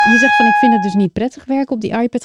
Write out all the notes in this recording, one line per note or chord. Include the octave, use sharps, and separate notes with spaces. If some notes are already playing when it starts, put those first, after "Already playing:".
Already playing: G#5